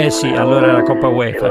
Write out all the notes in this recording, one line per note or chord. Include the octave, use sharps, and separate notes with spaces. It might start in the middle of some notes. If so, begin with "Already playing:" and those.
Already playing: E4 A4
C4
D#4
E4
F#4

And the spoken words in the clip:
Eh sì, allora era Coppa UEFA.